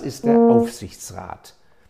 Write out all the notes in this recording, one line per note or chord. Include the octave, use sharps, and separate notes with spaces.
A#3